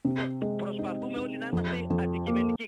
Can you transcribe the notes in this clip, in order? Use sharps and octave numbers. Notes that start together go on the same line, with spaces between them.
C3
G#3
D#4
D#4
F2
F2
A#3